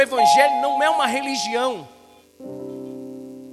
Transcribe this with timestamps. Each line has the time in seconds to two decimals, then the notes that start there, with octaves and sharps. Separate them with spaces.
0.17 F5 G#5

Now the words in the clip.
evangelho não é uma religião.